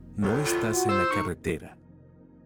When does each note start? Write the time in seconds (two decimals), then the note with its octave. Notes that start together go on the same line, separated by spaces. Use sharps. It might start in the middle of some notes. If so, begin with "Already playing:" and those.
0.22 D2 A2
0.45 F4
0.73 F#4
0.89 C5 E6
1.11 D#4 C#6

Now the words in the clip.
no estás en la carretera.